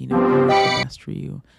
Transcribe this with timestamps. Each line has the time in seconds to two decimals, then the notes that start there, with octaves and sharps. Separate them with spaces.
0.11 G2 F3 B3 C4 G4
0.49 D#5 G5 B5 D6 C#7